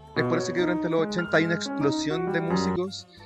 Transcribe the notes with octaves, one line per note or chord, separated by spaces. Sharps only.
B2
C#5
D#4
G#3
F6
G#3
C#4
D#4
F#4
G3
F#2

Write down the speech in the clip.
Es por eso que durante los 80 hay una explosión de músicos